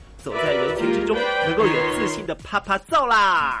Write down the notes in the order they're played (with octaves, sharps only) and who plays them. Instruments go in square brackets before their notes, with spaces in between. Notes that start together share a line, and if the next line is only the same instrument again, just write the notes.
[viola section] F#4 A#4 B4 D5 E5
G#3 A#3 F4 G4 A#4
B4 C5 D5 G5
D#3 F4 B4 C#5 C6